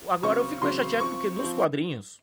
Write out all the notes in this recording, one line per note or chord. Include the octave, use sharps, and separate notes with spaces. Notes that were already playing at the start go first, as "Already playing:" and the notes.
C#3 F#3 C4 C#6
C#3 F#3 C4 C6
F3 C4 C#6
F3 C4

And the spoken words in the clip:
Agora eu fico meio chateado porque nos quadrinhos.